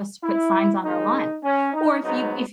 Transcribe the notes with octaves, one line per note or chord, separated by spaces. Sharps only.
E4
D#2 D#3 G#3 D#4
C#4
D#4
G#2 F#3 B3 D#4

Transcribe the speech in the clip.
us to put signs on our lawn. Or if you if